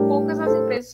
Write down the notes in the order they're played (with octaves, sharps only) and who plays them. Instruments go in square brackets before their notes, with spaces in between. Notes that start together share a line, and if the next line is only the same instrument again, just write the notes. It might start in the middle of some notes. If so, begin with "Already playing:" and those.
Already playing: [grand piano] A2 G3 D4 G4 A#4
A4 C5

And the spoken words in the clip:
poucas as empresas